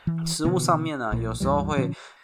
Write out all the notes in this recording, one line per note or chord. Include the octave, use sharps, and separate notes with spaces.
E3
B2 D3 E3 B3
A#1 A#2
C#2 G2 E3 G3
A#2 D3 F3 C#4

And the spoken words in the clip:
实物上面呢，有时候会，